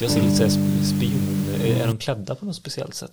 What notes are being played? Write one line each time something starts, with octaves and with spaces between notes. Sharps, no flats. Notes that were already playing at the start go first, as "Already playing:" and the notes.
G2 D3 G3 D4
B2 B3 E4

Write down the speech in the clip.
Jag ser lite så här sp- spion. Är de klädda på något speciellt sätt?